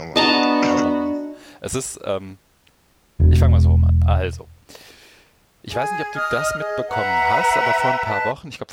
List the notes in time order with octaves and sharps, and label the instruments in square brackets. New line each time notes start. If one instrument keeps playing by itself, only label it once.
[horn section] B3 F#4 [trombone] D4 [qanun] D#5 A5 A#5
[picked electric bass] E1
[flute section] G#4 G#5
D#5 D#6 F6
G#4 D#5
B4 E5 F#5 A#5
B4 D#5 A5